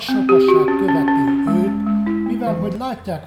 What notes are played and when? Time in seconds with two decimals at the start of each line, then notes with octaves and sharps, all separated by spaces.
0.08 C4
0.29 G4
0.48 F#4
0.68 C#4
0.88 C#4
1.08 C#4
1.28 C#4
1.47 G#3
1.67 C#4
1.87 G#3
2.06 E4
2.26 B3
2.47 E3